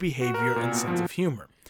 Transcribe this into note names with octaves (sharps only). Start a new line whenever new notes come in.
F#4
A#4
A#2
B2
F3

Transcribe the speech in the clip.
behavior and sense of humor.